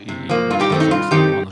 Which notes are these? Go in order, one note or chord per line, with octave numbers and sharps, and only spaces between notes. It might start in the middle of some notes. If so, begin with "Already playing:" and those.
C3
F3 A#3
G2 F4
D#4 G4
D#3 A3 C4
D#4
G2 F4
D#3 A3 C4 D#4 G4